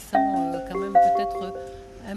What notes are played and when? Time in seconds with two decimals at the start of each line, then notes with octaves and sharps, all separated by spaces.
0.15 C#4 E5
0.34 C#4
0.54 C5
0.75 G4
0.95 C5 F5
1.15 G4
1.35 G4
1.55 C5